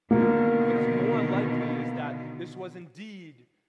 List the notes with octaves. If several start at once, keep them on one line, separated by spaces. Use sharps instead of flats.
B2 D3 D#3 A#3